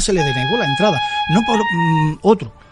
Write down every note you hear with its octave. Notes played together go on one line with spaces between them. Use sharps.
G#5
A#5
A#5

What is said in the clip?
se le denegó la entrada, no por mm, otro.